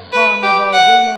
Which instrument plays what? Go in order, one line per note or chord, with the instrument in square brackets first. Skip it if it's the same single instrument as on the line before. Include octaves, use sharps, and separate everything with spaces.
[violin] B4
G4
F#5